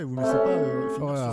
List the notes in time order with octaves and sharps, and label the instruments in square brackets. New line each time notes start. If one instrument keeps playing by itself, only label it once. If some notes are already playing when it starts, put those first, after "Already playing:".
[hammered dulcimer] C3
A3
C#4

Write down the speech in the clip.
et vous me laissez pas euh, finir Voilà.